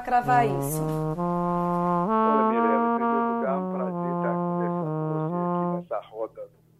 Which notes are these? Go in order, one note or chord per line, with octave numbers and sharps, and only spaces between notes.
C#3
D#3
F3
A3
A#3
A#3
F#3
F3
D#3
F3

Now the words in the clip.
cravar isso? Olha, Mirella, em primeiro lugar, é um prazer estar conversando com você aqui nessa roda